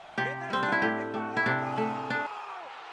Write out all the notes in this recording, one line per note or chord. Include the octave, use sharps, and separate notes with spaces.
C3 G4
G3 C4
D4
E4
A2 G4
A3
E4
C3 D4
A3
D4